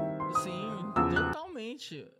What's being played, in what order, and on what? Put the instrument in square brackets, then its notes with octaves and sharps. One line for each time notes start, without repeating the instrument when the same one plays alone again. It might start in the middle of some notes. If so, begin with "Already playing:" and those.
Already playing: [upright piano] D#3 G3 C4 E4 E5
C6
D#6
E2 C#3 F3 E6
F#6